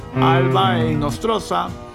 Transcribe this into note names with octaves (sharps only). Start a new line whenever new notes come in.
C3
A#2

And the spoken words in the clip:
Alba e Inostroza,